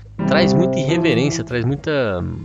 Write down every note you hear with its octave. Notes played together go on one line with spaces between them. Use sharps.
C3 G3
F3
E3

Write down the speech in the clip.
Traz muita irreverência, traz muita,